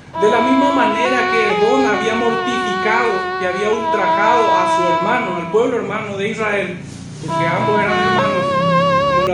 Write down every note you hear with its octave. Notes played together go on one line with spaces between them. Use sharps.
E4
F#4
G#4
F#4
E4
E4
E4
F#4
C#5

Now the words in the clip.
De la misma manera que Edom había mortificado y había ultrajado a su hermano, al pueblo hermano de Israel, porque ambos eran hermanos, como lo